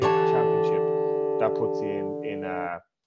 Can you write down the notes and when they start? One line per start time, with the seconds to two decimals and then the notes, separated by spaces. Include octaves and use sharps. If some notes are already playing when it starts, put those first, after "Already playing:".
0.02 D3 E3 G4 C#5 A5